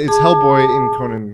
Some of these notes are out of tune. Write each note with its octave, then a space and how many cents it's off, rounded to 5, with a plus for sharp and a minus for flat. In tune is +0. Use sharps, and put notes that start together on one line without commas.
G#4 +0 A5 +0 D6 +35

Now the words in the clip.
It's Hellboy in Conan.